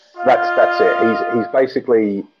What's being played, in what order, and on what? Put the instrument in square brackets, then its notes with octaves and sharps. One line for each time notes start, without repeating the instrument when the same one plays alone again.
[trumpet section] F4 D#5 F5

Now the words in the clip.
That's that's it. He's he's basically